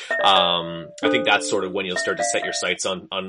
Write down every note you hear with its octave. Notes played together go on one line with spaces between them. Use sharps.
E5
D5
D5
D4 A4 C5
E5
D5 F5
E5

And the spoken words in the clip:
um, I think that's sort of when you'll start to set your sights on on